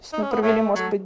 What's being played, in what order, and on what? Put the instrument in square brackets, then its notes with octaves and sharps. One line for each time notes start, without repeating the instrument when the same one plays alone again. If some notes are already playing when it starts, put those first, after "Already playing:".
[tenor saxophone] D#4
C#4
B3
[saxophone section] A2 [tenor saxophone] A3
[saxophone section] F#3 A3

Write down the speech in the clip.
есть мы провели, может быть,